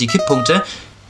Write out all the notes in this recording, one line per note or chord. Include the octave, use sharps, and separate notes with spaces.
E5
D#5
D#5